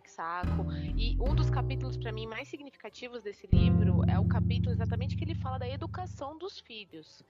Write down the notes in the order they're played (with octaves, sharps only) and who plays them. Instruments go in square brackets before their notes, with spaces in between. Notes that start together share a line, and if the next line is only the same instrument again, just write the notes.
[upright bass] E2 D3
F1
B1
[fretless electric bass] E2 G#2 C3 F3